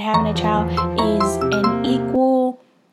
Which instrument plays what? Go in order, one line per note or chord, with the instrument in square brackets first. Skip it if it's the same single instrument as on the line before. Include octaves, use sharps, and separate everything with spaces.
[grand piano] E2 [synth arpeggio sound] A#5 C#6
[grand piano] F3
E2
[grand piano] F3 [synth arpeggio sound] C6 E6
[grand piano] E4 [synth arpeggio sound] A#5 C#6
[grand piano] G4 [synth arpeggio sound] C6 E6
[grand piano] C3 [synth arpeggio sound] E6
[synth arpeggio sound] F6
[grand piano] A#3 [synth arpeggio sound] C6 E6
[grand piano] C3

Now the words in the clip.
having a child is an equal